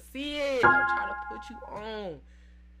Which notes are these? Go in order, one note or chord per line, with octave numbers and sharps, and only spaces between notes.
G#5 C6 F6 G#6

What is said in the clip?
see it. I'm trying to put you on.